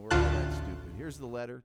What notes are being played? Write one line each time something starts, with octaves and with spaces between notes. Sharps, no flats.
A1 D2 F4 A5 F#6